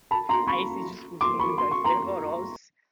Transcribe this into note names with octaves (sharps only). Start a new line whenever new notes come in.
A5 B5
A#5 C6
B5 C#6
C6 D6
B5 C#6
C6
C#6
A#5 C6